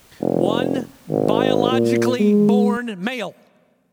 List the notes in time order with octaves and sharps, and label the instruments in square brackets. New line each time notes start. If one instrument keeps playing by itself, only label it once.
[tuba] F1
G#1
A#2
G#3